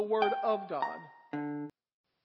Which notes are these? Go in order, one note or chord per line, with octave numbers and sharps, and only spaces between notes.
G5
A#5
D3